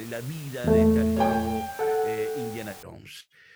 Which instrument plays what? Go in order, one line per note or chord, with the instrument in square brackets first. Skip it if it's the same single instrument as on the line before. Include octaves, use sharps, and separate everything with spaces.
[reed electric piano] E2 A3
[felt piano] C#5 G5
[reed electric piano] A4 F#5